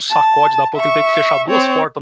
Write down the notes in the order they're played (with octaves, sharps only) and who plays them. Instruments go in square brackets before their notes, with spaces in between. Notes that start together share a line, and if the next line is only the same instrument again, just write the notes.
[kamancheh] A5
E5 C#6
C4 C#5